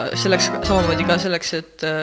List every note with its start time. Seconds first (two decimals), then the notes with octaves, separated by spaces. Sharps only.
0.12 A#2
0.31 F#3 G#3 B3 F4 D#5 E5
0.62 G1 D#2 E5 D6 A6
0.77 G2 D#4 C5 E6 F#6
1.00 F3 G3 C#4